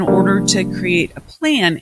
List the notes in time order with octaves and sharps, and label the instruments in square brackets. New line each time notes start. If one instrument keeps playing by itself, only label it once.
[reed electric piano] C3 F3 G3 A#3 D4